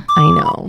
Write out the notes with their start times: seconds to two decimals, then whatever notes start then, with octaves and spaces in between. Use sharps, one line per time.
0.09 D6
0.44 B5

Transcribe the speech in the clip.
I know.